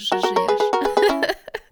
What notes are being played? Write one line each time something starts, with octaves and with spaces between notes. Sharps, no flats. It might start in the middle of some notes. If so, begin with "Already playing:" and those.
F#4 A#4
F#4 A#4
A#4 C#5
G#4 B4
G#4 B4
F#4 A#4
G#4 B4
G#4 B4
C#4 E4